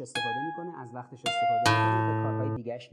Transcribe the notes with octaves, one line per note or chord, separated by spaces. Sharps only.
G#5
F5
A2